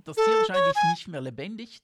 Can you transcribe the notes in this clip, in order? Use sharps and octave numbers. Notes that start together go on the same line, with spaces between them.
A4
C#5
G#5